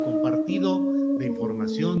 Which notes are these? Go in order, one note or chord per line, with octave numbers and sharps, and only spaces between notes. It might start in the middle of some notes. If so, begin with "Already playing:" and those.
Already playing: D#4
C#4
A#3
A3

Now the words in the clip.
compartido de información,